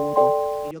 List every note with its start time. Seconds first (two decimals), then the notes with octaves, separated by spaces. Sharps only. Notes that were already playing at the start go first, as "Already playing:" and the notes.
Already playing: A4 D5 G5 C6
0.16 A4 D5 G5 C6